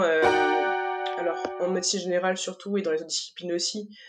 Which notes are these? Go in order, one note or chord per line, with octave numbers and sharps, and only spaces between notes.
F#4 D5 F#5 G5 A#5